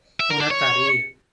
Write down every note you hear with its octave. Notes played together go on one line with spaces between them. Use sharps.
E5
A#4
D4
C#5